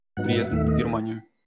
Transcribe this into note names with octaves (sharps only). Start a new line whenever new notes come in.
G#2 F#3 B3 D#4 F#5
E5
F#5
D#2 D#3 A3 E5
D#5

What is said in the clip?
с приездом в Германию?